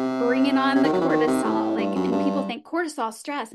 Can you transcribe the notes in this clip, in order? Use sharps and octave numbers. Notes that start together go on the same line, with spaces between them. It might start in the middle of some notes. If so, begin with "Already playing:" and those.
Already playing: C3
C3
D#3
F#3
E3
D#3
C3
A2
G2
F#2
G2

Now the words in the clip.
bringing on the cortisol, like, and people think cortisol stress.